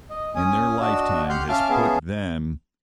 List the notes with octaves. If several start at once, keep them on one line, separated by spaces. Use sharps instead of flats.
D#5
C#4 G#5 D#6
D4 F#4 D#5 E6
G4 F#5 C6 F6 G6
C#4 E5 F5 A5 D6 F6
B3 C#4 G#4 E5 F5 A5